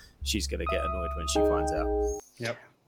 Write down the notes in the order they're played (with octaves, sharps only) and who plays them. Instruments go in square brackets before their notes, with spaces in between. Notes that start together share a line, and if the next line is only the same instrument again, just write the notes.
[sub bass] C#2
[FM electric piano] E5 D#6
D#4 G#4 G5
[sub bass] A#1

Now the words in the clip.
she's going to get annoyed when she finds out. Yep.